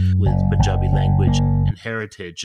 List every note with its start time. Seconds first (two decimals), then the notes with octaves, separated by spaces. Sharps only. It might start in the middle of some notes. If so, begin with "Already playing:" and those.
Already playing: F#2
0.26 F#1
0.59 F#1
0.92 F#1
1.27 F#1 A#3